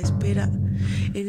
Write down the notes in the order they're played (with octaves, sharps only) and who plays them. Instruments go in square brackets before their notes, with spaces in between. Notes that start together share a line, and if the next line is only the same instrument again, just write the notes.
[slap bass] F#1 G2 A#2 D3